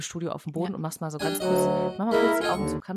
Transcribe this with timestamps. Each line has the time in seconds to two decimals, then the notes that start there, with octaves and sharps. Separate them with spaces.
1.19 G3 D4 G#5
1.40 D2 F#3 F#4 D#5
2.11 G#3 A#3 E4 A#4 E5
2.41 D#4 F4 A4 G#5
2.53 D#2 D3 C#6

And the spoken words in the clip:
Studio auf dem Boden ja. und machst mal so ganz kurz, ich mach mal kurz die Augen zu, kann